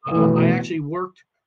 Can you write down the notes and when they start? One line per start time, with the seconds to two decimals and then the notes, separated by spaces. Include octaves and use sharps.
0.11 E3
0.16 A3
0.21 D#3
0.25 B2